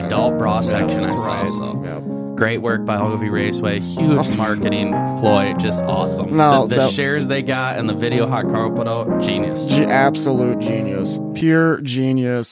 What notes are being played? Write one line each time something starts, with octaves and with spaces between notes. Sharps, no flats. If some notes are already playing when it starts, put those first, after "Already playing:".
Already playing: F2 F5
D#3 A#3 D#5
F2 C#5
C5
D#3 A#3
C#5
A#2 A#5
C6
G#3 D#4 C6
C6
C#3
G#3 C#4
A#2
G#3 D#4
A#2 A#5
F3 C4
F2
C3 G3
G#2
G3 A#3 D#4
C3 G#5
G3 C4 G5
F2
D#5
C#5
C#3 G3 C#4
A#4
G#2
F3 G#3 D#4
G2
G3 C4 D#4
C3 C5
D#3 A#3
C3 A#4
F3 G#3 C#4
A#2 C#5
F3 G#3 C4 D#4
D#3 C5
G#3 C4 D#4
D#3
G#3 D#4
C3 C#5
D#3 G#3